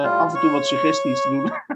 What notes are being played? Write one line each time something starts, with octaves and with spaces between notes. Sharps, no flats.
A2 G3 F4
C#5 C#6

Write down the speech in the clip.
af en toe wat suggesties te doen.